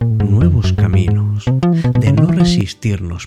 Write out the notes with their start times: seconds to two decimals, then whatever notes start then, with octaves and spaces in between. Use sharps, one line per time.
0.01 A#2
0.11 A2
0.20 G#2
0.41 F2
0.64 F#2
0.78 G#2
0.93 G2
1.08 G#2
1.47 B2
1.51 C3
1.63 F3
1.73 E3
1.84 B2
1.95 B2
2.07 C#3
2.17 D#3
2.29 E3
2.40 F3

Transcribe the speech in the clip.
nuevos caminos, de no resistirnos